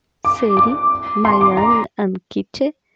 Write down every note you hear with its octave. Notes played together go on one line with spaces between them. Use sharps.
D6
D6
C6
D6
A#5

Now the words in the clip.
Seri, Mayan Anquiche,